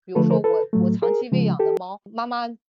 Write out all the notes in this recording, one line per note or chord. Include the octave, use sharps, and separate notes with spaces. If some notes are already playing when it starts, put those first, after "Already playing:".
D3 F3 A3 A4 B4
A#4 C5
A4 B4
A2 F#3 A3
G#4 A#4
C#3 F3 G#3
G4 A4